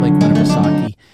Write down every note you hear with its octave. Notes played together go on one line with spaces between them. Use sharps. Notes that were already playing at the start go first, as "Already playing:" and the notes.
Already playing: F2 D3 F#3
G#3
A3
D4
D#4